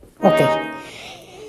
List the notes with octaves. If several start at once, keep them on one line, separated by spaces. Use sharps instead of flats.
D#2 C#3 E3 C#4 D#4